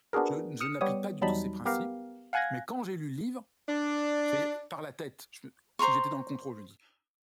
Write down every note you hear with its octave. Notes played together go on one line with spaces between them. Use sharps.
B3 D4 F#4 G#4 A#4
D#6 F6 C#7 E7
G3 B3 G4 C#5 D#6
E2 F#3 G3 D#4 A5 B5
B3 G4 A#4 F5
F5 F#5 G#5 F#6 G#6 A#6
D4
C5 A#5 C6 C#6